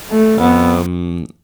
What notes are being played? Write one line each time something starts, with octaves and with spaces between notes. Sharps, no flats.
A3
B3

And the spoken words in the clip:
Euh,